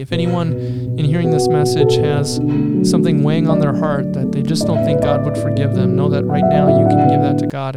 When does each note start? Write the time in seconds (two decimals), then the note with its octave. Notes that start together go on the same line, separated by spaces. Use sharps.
0.11 B2 B4
0.31 B2
0.49 B2
0.67 B2
0.86 B2
1.05 B3
1.24 B3 F#4
1.43 B3
1.61 B2
1.80 B2 A4
1.99 B2
2.17 B2
2.36 D3
2.54 A3
2.74 F#3
2.93 A3
3.11 F#3
3.30 D3
3.48 F#3 D5
3.67 F#3
3.86 D3
4.05 F#3
4.23 A3
4.42 D3
4.61 A2 D5
4.75 E5
4.80 B3
4.89 B4
4.98 A2 D5
5.17 B3
5.36 A2
5.55 A2
5.73 F#3
5.92 A2
6.11 B3
6.29 F#3 F#5
6.42 E5
6.48 F#3
6.54 D5
6.67 A2 E5
6.86 D3 F#5
7.04 B3
7.23 D3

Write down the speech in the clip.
If anyone in hearing this message has something weighing on their heart that they just don't think God would forgive them, know that right now you can give that to God